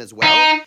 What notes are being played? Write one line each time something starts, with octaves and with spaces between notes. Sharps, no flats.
D#4